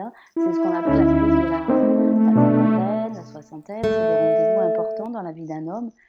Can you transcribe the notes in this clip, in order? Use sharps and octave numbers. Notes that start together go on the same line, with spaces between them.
E4
D2 C#4 D#4
A#3 C4 D#4
A3
B2 D4
A3